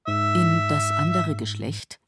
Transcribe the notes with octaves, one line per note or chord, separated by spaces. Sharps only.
G#2 E5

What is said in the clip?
In Das andere Geschlecht